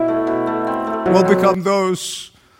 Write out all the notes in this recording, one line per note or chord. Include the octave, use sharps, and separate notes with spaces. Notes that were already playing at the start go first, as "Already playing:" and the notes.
Already playing: B2 E4
A3
B2
A3
C4
A3
B2 F#3
C4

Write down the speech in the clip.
will become those